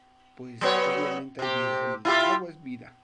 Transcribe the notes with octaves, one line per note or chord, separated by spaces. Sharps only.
F#3 B3 C#5
C3 G4
E4 F4 G4